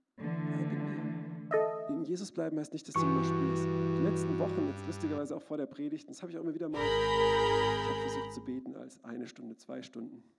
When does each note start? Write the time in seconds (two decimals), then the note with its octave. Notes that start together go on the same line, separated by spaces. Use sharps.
0.22 D3 E3 A3
1.51 A4 D#5 E5
2.96 G2 E3 F#4 G#5 C#6
6.75 G#1 G#4 A#4 A#5 B5 G6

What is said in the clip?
bleib in mir. In Jesus bleiben heißt nicht, dass du ihn immer spürst. Die letzten Wochen, jetzt lustigerweise auch vor der Predigt, das habe ich auch immer wieder mal, ich habe versucht zu beten als eine Stunde, zwei Stunden.